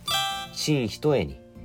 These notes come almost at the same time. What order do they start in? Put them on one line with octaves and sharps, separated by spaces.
D6 E5 G5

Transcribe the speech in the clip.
真一重に